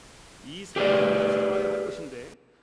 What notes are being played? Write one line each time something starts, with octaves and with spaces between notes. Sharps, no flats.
G4 G#4 B4 D5